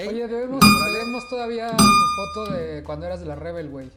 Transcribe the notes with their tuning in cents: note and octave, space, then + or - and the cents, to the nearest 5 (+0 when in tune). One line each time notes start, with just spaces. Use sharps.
D#6 -35
D#6 -45